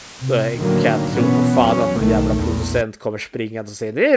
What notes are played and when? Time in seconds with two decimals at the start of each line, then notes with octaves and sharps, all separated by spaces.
0.20 C3
0.58 A2 D3 D#3 F#3 A#3
1.15 B2 E3 B3 C#4
1.59 E2 F#3 C#4
2.00 B1 D#3 A3
2.40 A#1 E2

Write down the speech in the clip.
då kan jag tro på fan att någon jävla producent kommer springande och säger nu